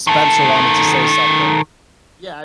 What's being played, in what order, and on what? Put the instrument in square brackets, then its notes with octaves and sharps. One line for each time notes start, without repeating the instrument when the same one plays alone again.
[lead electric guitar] D#3 A4